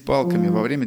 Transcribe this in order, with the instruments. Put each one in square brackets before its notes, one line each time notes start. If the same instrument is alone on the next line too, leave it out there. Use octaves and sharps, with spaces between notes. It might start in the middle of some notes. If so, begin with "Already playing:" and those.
[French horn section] F3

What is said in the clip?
палками во время